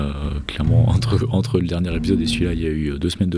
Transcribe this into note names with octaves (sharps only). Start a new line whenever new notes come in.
D4
A#2 D3
D#3 A#3
A1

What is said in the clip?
clairement entre, entre le dernier épisode et celui-là il y a eu deux semaines de